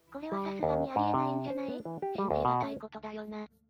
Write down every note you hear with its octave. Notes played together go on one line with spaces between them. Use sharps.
G3
D#2
G#2
C3
C5
B3
E3
G4
G3
D2
B2
C#4